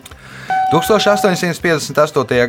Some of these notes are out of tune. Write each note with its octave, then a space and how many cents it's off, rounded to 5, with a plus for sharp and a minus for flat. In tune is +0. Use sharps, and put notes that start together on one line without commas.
F#5 +35